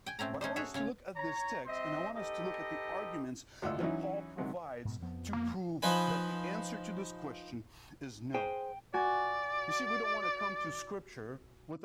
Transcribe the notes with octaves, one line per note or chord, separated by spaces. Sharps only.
G5 G#5
A2 A3 C4 C#4 A#5
A3 C#4 D#4 C5
F#4 G#4 A4 C#5 E5
C#3 C#4 C#5
C#5 A#5
G3 C4 C5 D#5 E5 C6
D#4 G4 A4 B4 D#5
G#1 D2 E4 F4 E6
E3 F#3 C#4 D#4 E4
G#2 C3 D#3 F#3
G#2 B2
F2 F3 B3
A#3
F3 D#4 B4 G#5
G#4 C5 G5
F#4 D5 G#5